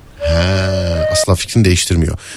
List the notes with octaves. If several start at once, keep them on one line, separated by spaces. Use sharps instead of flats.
D5
D#5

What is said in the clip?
He, asla fikrini değiştirmiyor.